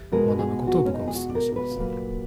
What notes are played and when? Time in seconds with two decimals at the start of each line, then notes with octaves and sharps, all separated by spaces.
0.12 B2 G#3 B3 A#4
0.39 G#4
0.67 F#4
0.86 C#4
0.94 D#4
1.07 G#4
1.15 F#4
1.35 A#4
1.56 B4
1.76 A#2 F#3 A#3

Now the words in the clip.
学ぶことを僕はお勧めします。